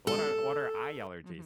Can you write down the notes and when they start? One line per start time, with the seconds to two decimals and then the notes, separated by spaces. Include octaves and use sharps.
0.07 A4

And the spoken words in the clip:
What are what are eye allergies?